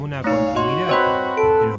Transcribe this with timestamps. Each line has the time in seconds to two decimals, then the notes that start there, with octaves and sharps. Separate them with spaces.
0.24 A3 D#4 C#5 F5
0.56 F#4 D#5 C6
0.89 C4 B4 C#5 D#5
1.37 A4 D7